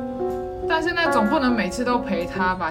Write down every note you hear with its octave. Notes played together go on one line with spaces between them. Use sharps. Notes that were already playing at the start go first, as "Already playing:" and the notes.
Already playing: B3 C4
F#4
F#4
C#4 F4
F4
C4
G3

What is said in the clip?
但是那总不能每次都陪他吧？